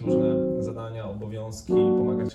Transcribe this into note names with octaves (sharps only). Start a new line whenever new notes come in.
D#3 F#3 C4
F#3 A#3 D4 F#4